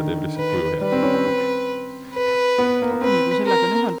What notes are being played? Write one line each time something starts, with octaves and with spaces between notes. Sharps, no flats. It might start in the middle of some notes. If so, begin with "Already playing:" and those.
Already playing: D3 D#3
B4
G3 B4
C4
C#4
C4
C4
B4
B3
A#3
B3
C4 B4
A#4